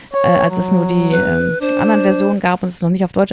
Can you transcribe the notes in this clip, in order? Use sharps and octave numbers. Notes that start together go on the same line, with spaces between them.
C#5
F#3
B4
D4 C5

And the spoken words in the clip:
äh, als es nur die ähm, anderen Versionen gab und es noch nicht auf Deutsch